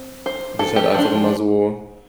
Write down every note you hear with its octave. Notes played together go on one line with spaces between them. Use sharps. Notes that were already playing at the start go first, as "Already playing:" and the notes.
Already playing: C4
C5
A4
G4
F3 D4